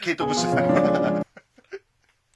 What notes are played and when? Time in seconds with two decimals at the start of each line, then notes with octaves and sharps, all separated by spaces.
0.20 B3 G#4
0.37 F3 F4
0.52 C#3 C#4
0.69 G#3 D4
0.84 G#3
1.00 F3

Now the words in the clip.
ケイト・ブッシュさんが。